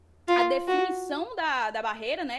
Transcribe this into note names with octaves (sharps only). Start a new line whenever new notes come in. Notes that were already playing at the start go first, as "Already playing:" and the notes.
F4
F#4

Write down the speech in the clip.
a definição da, da barreira, né?